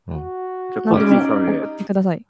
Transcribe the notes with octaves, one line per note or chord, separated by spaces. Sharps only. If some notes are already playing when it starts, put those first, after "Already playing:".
F#4
C#4 D#4 G4 D5